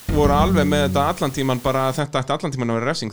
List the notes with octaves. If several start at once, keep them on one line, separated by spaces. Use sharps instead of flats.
F2
F#2
F#2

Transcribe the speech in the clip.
voru alveg með þetta allan tíman bara þetta ætti allan tíman að vera refsing.